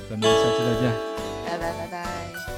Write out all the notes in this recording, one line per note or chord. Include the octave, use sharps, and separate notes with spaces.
C#4 E4 A4